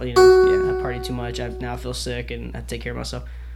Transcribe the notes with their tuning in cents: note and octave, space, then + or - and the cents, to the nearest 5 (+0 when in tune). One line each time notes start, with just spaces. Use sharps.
F#4 +10